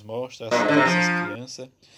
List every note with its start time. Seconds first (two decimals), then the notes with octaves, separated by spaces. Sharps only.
0.51 A#2
0.60 G#2
0.68 D3
0.77 C3
0.85 F3